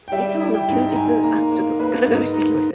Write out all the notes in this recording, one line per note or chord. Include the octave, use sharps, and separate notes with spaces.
G5
G3 E5
E4
G5
G#2
A#5
G#2 G#5
A#3 A#5
A#3
A#3 B4
G#2
D#4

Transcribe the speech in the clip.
いつもの休日、あ、ちょっとガラガラしてきました。